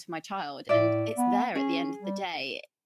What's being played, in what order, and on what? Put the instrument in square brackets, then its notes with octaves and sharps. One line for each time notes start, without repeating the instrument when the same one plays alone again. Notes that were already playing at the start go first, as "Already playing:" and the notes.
[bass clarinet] A2 [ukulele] D5 E5
[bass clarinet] B3
[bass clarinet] C#4 [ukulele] G#4
[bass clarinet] G3